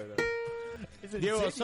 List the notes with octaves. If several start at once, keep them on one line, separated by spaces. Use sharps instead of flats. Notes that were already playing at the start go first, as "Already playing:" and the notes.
A#4